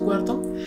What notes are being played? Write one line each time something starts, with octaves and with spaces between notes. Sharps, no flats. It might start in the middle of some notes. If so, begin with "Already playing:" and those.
Already playing: F#3 A#3 D#4